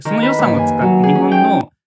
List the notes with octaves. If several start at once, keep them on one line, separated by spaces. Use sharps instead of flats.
D#3
B4
D#2
G#5
F#3
G#4
C#4
G5